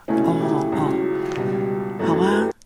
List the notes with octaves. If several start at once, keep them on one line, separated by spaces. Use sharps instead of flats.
C#2 B2 A3 C#4 E4
E4 G4
C#2 C#3 F#3
C#2 B2 G3
F#2 E3 A3 F#4 A4
G4 B4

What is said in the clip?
哦哦，好啊，